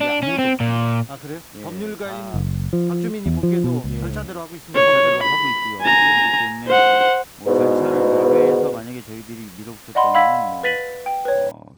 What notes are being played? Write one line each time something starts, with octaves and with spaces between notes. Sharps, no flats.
D4
C#4
C4
A#2
F#1
F3
E2
F3
B2
C#2
C#5
B5
G#5 A#5
C5 F#5
E2 G#2 B2
D5 D#5 F#5 B5 C6
F5 F#5 B5 E6 G#6 B6
B4 A6 B6 D#7 F#7
G5
B4 C#5